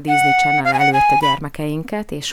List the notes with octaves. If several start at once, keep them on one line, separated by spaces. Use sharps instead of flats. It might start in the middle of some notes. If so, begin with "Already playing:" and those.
F#5
F5
G#5
F#5
G#5
B5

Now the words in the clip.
Disney Channel előtt a gyermekeinket, és